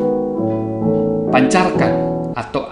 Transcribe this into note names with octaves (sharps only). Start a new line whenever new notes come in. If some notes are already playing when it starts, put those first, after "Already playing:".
Already playing: D#3 G#3 B3 F#4 B4
A2 F#3 C#4 E4
E2 D#3 A3 C#4
F#3 A3 D#4 F#4
E2 B2 F#3 C#4 E4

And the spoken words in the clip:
pancarkan atau